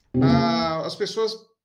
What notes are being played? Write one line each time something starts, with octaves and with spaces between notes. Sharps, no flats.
C3
C#3
A#3